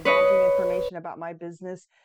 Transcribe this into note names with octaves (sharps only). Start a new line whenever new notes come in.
B4 C#5 D#5